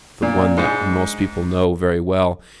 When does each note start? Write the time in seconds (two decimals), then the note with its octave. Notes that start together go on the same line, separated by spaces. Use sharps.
0.22 A#2
0.58 G#2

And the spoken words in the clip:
the one that most people know very well